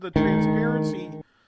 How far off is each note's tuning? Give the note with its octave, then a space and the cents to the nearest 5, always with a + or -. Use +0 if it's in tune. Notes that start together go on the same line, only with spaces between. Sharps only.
D#3 +0 G#3 +45 D4 +0